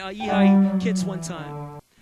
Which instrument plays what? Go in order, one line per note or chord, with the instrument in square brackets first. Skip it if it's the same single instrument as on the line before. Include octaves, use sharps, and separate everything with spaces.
[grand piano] G5
[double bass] G3 [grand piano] D5 F#5
[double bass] F#3
E3
D3